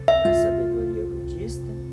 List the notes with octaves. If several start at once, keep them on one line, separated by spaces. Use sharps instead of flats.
E5